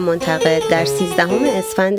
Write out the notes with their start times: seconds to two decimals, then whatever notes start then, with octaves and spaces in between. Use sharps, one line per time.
0.21 C4
0.41 A#4
0.61 A4
0.76 C#3
0.99 G#4
1.11 F#4
1.30 B2
1.46 A4